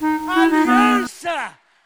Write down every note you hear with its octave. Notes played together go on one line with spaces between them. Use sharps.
D#4
E4
D#4
B3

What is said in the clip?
a aliança